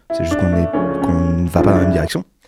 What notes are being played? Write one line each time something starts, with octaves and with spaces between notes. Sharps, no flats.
E4
D4
A3
D2 C#3 F3 C#4
C#4
D2 C#3 F3 F4
E4
D4
E4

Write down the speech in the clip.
c'est juste qu'on est qu'on ne va pas dans la même direction.